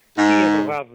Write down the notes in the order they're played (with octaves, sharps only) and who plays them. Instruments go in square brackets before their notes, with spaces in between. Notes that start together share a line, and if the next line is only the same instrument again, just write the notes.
[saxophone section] G#2